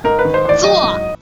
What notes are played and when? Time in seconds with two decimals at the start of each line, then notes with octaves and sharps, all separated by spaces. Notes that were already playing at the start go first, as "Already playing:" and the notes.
0.04 G#2 A#4
0.19 B4
0.25 D#3
0.34 C5
0.45 A1 D5
0.64 F#3 D#5
0.83 G#2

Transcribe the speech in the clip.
坐。